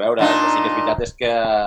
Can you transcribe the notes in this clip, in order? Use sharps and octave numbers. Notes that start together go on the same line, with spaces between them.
A#2 D4 D#4